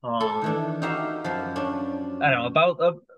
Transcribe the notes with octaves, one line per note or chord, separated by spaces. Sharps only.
A4
D#3 E3 D4
D#4 F#4 G4 E5 F5 A#5
F#2 F3
C#4 D4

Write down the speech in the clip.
Um I don't know about uh,